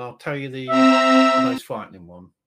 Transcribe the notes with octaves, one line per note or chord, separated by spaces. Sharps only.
C4 E5 A#5 E6